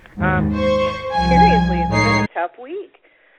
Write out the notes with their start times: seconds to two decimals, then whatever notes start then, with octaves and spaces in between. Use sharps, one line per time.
0.17 D#2 G#2
0.52 C5 C#6
1.13 C2 F3 G#5
1.89 A2 G#3 D#4 C#5 C7